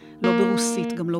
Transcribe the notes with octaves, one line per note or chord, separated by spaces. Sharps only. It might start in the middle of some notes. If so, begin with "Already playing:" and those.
A#3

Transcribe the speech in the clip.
לא ברוסית, גם לא